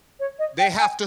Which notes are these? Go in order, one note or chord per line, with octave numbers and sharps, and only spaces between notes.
C#5
D#5
G5
G#5